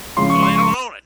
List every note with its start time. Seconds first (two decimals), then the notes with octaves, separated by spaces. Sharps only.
0.17 C#3 F3 G#3 C#4 C6
0.30 C#6
0.42 C6
0.55 C#6